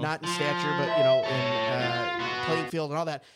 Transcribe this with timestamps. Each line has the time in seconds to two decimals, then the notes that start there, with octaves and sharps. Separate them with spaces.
0.24 F3
0.87 E5
1.23 A4 C#5
1.80 F4
2.19 B3 F#4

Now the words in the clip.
not in stature, but you know in uh playing field and all that.